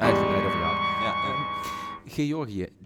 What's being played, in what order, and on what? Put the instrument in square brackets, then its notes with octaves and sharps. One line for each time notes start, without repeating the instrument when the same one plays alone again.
[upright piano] E2 G#2 G3 [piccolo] C#6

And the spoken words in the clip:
uitgebreid over gehad. Ja, ja. Ehm, Georgië,